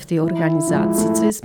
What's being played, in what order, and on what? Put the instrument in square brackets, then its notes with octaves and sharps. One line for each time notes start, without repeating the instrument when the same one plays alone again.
[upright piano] E3 [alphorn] E4
[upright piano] F3
G#3
A3